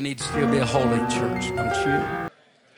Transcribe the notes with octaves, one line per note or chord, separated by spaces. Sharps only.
E1
A#3
D4
E7
A#3
B2
F#3
C7
F5
G4
G6
A1